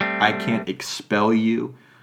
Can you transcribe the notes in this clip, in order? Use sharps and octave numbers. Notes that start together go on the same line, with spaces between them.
G3 A3 C4